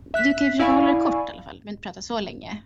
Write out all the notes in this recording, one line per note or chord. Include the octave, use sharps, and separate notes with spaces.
E5 F#6 B6
E4 D5 F5 G#5 B5 C#6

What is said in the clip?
du kan ju försöka hålla det kort i alla fall, vi inte prata så länge.